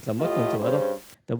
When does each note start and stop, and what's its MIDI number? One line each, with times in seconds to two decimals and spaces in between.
0.20 0.55 45
0.20 0.55 57
0.20 0.55 65
0.20 0.55 67
0.20 0.55 75
0.59 0.93 43
0.59 0.93 61
0.59 0.93 68
0.59 0.93 72